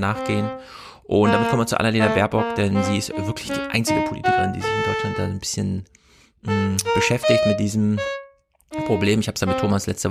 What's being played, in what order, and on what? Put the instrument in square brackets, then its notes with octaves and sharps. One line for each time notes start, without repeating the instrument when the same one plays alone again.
[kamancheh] C4
A#3
A3
A#3
C4
D#4
C#4
D#4
F#4
A4
A4
A#4
D#5
C#5
D#4
C4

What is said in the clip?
nachgehen. Und damit kommen wir zu Annalena Baerbock, denn sie ist wirklich die einzige Politikerin, die sich in Deutschland da ein bisschen mh, mm, beschäftigt mit diesem Problem. Ich habe es ja mit Thomas letzte